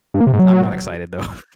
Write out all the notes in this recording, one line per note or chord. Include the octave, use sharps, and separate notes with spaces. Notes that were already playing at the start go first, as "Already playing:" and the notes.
G2
A#3
C3
G#2
F#3